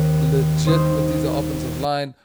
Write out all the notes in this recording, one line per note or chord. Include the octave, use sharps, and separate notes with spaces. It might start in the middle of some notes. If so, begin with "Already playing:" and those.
Already playing: D#2 D#3 C4 A#4
D#3 G3 D#4 C5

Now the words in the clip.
legit mit dieser Offensive Line.